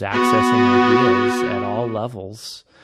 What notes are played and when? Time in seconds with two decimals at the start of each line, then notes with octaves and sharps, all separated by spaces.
0.11 B3 F#4